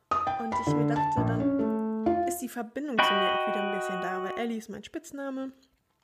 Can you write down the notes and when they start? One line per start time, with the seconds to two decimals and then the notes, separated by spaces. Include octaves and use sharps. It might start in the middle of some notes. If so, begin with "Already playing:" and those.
0.11 D#6
0.27 G5
0.52 B5
0.67 D3
0.96 A5
1.17 A#1
1.40 C#4
1.59 A3
2.06 F4
2.99 F#4 D#5 G5 B5